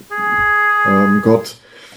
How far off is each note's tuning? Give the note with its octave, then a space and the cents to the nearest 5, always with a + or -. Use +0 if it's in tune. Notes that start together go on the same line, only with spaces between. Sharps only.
G#4 +5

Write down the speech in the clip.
ähm, Gott,